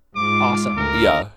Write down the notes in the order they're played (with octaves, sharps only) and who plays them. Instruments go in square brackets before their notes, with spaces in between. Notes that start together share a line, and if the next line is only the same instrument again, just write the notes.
[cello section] G#2 F4 [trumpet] D6
[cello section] D2 [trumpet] A#4